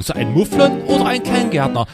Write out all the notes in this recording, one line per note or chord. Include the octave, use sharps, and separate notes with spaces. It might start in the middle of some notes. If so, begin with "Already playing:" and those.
E3 G#3 C#4
D3 F#3 A#3 D4 G4
F#3 A3 D4 G4
D#3 G3 C4 E4
B3 D#4